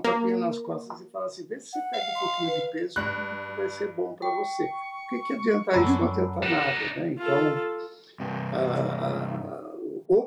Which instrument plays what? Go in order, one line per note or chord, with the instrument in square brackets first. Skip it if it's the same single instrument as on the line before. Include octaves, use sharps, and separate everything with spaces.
[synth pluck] A#3
[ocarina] F#5
[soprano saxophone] F5
[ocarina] C6
B4
[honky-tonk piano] G2 F#6
[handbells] G5 [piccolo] C#6
[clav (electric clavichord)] F#2 D3 D4 [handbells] A#5 B5 E6
[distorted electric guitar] D4 D#4 [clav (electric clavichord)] G4 A#4 [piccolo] F#5
[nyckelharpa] F4 A4
[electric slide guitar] G2 C3